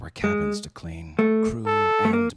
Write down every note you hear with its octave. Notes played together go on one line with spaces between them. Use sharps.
G#3
A3
A4
A3
A#3